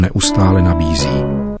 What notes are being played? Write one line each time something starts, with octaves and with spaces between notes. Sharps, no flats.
D4 E4
C#2 B2 B4
G#3